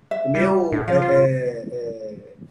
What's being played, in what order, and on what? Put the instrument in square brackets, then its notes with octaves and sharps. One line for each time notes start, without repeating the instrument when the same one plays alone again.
[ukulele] E5
[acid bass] G3
A2
[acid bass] F3 [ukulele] F4
[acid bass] F4 [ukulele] C5